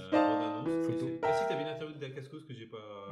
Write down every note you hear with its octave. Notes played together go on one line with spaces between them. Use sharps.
D#4 C5 D5 D#5 F5 A5
E3
A#4 E5 G5